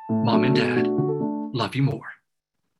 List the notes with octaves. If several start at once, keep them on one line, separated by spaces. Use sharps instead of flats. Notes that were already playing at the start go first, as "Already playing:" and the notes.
Already playing: A5
A2
F#3 A3 D4
B2 A4
A3 D4 F#4
D3 F#4
A4
A3 D4